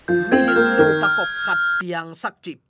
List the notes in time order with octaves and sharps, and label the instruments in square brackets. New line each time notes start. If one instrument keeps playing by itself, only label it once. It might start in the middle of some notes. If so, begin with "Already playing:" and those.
[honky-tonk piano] F3 [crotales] G6
[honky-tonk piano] C4 [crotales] G#6
[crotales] F6
[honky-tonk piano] A#3 [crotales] G6
[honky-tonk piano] D#3 [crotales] F6
[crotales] F6